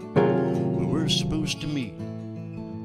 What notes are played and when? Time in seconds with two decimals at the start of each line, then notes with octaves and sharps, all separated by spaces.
0.16 C3 D#3 F#3 F4 G#4 A#4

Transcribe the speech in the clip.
where we're supposed to meet.